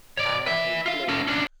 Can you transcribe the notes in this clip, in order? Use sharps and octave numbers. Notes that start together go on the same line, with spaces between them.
C#5 D5
B4 E5
F4 F5
C#4 A4
C#4 D4